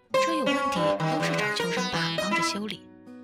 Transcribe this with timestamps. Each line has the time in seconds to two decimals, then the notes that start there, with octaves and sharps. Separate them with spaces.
0.14 C5
0.46 C#4
0.76 G2
1.00 D#3
1.20 E2
1.38 G#3
1.60 A#4
1.77 B3
1.94 E3
2.18 D#5
2.31 E4